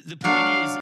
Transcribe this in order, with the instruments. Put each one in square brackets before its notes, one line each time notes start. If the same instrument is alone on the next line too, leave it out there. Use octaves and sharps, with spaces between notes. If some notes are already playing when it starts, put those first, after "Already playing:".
[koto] F#3 D4 C#5 [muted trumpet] F5